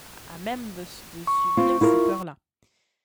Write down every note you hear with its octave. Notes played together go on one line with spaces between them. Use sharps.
C#6
C4 F4
E4 F4 A#4